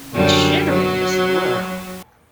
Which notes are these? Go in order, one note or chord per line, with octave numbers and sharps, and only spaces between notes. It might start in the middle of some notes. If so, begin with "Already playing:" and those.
F#2 D3 G3
F#3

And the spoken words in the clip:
Jittery is the word.